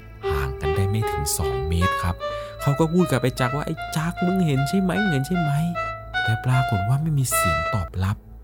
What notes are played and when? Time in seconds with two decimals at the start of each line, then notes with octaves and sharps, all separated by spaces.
0.23 G4
0.63 G4
1.02 G#4
1.42 G4
1.81 C#5
2.20 D5
2.59 E5
3.00 D#5
3.38 E5
3.78 F5
4.17 F5
4.56 F5
4.96 F#5
5.35 F5
5.75 E5
6.14 F#5
6.53 F5
7.31 E5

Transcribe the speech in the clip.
ห่างกันได้ไม่ถึง 2 เมตรครับ เขาก็พูดกับไอ้จักว่าไอ้จักมึงเห็นใช่ไหมเห็นใช่ไหมแต่ปรากฏว่าไม่มีเสียงตอบรับ